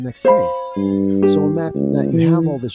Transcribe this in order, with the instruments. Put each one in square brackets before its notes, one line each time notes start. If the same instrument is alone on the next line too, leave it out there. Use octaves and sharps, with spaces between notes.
[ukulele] C5 F5 B5
[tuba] G2
[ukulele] G4
[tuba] C#2
E3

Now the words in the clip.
next thing. So imagine that you have all this